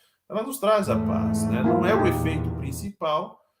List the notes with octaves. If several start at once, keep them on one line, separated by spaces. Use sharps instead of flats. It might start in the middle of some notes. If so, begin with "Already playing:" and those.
E2 G#2 A3
A#3 E4 F4
E2 A#2 D#4 G4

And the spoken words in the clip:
Ela nos traz a paz, né? Não é o efeito principal,